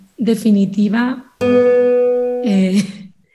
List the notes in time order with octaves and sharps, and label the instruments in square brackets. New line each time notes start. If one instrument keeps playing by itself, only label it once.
[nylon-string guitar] B3